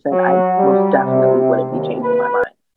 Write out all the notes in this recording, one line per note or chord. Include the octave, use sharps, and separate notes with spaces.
F#3
G3
C3
D#2
B4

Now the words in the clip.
said I most definitely wouldn't be changing my mind.